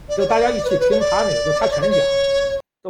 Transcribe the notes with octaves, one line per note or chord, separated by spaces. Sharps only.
D5
C#5
D5
B4
C#5
B4
C#5
D5
C#5
D5
C#5
C#5